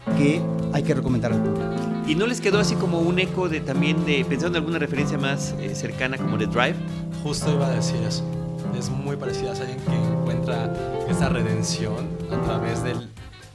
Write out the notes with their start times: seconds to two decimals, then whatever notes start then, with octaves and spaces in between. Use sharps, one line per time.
0.06 A2 E3 C4
1.29 A2 E3 G4
1.44 G4
1.60 F4
1.76 B3
1.91 B3
2.51 F2 D3
3.74 F2 E3
4.35 B3
4.96 G2 D3 C4
6.19 G2 E3 D4
7.41 E2 C3 E3 E4
8.64 G2 D3
9.25 G4
9.86 E2 C3 E3
10.48 A4
10.63 F4
10.78 G4
10.94 A4
11.09 F2 E3 A4
12.31 E2 B2 G4
12.46 F4
12.62 E4
12.77 D4